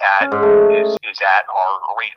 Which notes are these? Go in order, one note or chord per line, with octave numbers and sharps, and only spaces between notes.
C#4
G#2
A3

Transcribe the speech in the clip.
at is is at our arena.